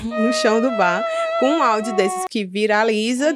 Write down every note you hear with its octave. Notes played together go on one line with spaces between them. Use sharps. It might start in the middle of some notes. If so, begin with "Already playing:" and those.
D#5
E5
F#4